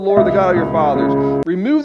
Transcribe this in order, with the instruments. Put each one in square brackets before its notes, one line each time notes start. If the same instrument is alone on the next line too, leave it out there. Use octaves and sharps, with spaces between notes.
[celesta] D#5
[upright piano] C#2 [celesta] E5
[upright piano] C#2
C#3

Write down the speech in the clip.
the Lord, the God of your fathers, remove